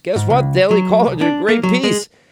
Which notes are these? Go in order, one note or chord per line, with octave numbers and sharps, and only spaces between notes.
G#2
C#2
F#3
C2
D4
A#3
F#3
G#3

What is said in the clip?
Guess what? Daily Caller did a great piece.